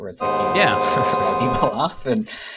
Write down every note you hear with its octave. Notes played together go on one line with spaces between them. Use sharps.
D#2 G#2 B3 C5 D#6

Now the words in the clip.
Where it's like you yeah a lot of people off, and